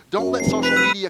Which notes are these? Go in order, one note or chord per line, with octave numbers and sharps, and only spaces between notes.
F#2
F1 C7
B4 B5 B6
E6 D#7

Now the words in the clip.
don't let social media